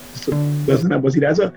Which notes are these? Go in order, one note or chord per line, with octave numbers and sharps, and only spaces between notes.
D3